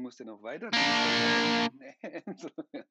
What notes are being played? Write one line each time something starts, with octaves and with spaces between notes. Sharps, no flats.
A#3 D4